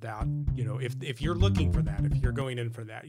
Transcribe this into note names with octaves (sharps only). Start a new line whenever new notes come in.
D3
C3
G#2
G2
F2
D#3
D#3
D3
C3
A#2